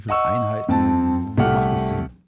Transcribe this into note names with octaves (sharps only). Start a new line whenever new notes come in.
D#5 F#5 C#6 E6
F2 C4 A5
C2 A3 G4 F#5 F6